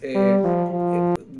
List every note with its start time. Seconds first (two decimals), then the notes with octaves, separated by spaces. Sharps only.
0.15 G3
0.44 F3
0.73 F3